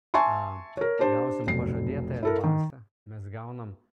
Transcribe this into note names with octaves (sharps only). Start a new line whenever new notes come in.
E5 G#5 A5 C6 C#6
A#4 C#5
D4 G4 C5 A5
F1 B1 B2 C7
E4 A4 A#4
D#3